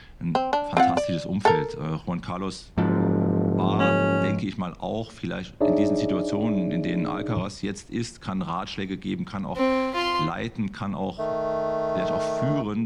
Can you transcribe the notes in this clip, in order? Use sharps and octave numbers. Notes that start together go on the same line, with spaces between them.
C4
D4
C4 F4 F#5
D5
A4 A#4
F#1 G#2 F3
C#4
D4 D#4 G#4 C#5 D5 E5
C4
F4 C6
D#3 A3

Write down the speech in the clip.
Ein fantastisches Umfeld. Äh, Juan Carlos war, denke ich mal, auch vielleicht in diesen Situationen, in denen Alcaraz jetzt ist, kann Ratschläge geben, kann auch leiten, kann auch vielleicht auch führen.